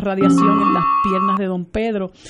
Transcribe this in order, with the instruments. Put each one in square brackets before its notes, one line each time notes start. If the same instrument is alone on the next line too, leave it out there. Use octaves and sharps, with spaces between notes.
[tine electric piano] F3 C#4 G4 [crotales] E6
[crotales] C#6
D6
C#6
D6